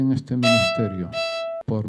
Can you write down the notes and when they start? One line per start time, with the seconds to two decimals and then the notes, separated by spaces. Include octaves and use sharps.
0.43 E5
1.14 E5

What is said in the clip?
en este ministerio por